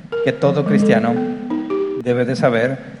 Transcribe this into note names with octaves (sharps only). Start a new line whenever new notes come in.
A#4
F3
G#3
A4
B3
D#4
G4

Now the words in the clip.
que todo cristiano debe de saber